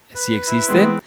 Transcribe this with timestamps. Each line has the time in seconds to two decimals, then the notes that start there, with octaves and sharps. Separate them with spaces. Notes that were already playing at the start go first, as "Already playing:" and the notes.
0.15 B4
0.47 E4
0.68 E3 G#3 B3 C4